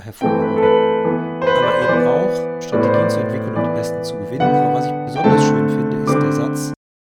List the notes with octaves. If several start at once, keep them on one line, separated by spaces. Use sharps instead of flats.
E3 A3 C4 G5
B4
A4
B4
E3 B3
C5
B4
D5
C5
C5
E3 B3 D5
A2 G3 B3 D5
C5
D5
E3 B3 D5
D3 G3 B3 F#5
G5
D3 A3 C4 A5
D3 G3 C4 D6